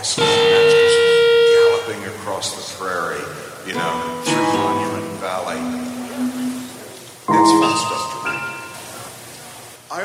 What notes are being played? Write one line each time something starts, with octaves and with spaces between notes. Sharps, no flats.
A#4 A5
B3 D6
E3 D#4 C#5 G#5
B3 G4 C#5
B3
G#2 E3 A#5 C6
D#6 E7 F7
F6 D7 E7